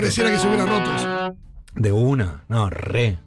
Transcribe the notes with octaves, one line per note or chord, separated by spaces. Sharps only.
F#3 F#4
B2
B2 F#4
F#3